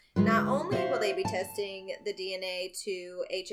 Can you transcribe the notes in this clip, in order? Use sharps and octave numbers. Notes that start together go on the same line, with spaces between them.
D2 G#3 F4 B4
F4 F#4 C5 D5 E5 F5
A5